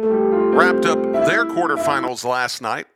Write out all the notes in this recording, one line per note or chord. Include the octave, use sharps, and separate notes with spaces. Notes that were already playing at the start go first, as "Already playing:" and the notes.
Already playing: A3 A4
G3 G4
F4
C4 C5
E4 E5
E4 E5